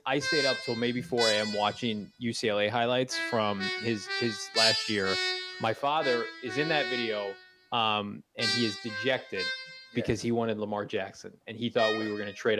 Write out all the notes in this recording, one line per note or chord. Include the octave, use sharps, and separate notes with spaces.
C5
B4
E4
F#4
G4
A4
F#4
E4
F#4
G4
C5
C5
D#5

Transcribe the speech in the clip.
I stayed up till maybe 4 a.m. watching UCLA highlights from his his last year. My father is in that video, um, and he is dejected because he wanted Lamar Jackson and he thought we were going to trade